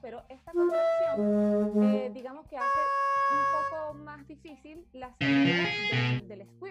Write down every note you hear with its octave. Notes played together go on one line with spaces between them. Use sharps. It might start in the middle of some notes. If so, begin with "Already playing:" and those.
F4
E5
G#3
G#3
C#5
C#3
F3
G#4
B2